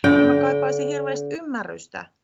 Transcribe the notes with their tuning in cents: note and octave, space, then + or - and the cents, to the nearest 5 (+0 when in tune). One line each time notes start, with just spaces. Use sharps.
D3 -40 G5 +0